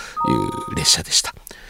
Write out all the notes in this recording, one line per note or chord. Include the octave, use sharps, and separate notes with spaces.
C5 A#5 D#6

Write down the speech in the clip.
いう列車でした。